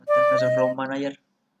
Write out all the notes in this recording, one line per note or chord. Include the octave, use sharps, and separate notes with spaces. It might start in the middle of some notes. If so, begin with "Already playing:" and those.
D5
D#5